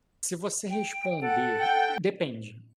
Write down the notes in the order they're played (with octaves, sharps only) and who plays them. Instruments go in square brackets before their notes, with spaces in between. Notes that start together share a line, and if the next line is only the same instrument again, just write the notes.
[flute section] G5
A4 F#5
[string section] G5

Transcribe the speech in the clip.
Se você responder, depende.